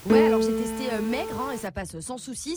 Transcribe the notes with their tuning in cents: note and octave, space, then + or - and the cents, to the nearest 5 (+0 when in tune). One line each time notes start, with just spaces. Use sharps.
A3 +15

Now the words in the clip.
Ouais, alors j'ai testé euh, maigre hein, et ça passe sans souci.